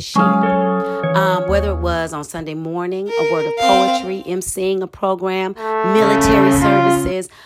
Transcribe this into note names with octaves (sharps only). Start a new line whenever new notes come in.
F#3 G#3 C#4 G#4 F5
A4 C#5
E3 C#5
D#2
A#4
C4 F5
A3
C#3
F4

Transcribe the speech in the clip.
share. Um, whether it was on Sunday morning, a word of poetry, emceeing a program, military services,